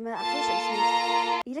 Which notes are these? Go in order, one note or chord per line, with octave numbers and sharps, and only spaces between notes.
A#3 F4 A4 A5
A#5